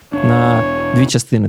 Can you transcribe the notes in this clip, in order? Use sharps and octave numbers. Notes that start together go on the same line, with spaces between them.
E1 D4 C#5